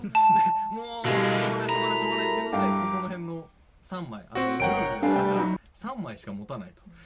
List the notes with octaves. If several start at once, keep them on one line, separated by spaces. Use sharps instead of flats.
A5
B2 D3 G3 G#3 E4 A4 A#4 F5
A#5 B5
G2 F5 G5 D6
C4 F#4
G1 A#4 C#5 F#5 G5 D7
G3 D4 A4 B4 F5 G#5
A3 G5
F#3 D#4 E4 B5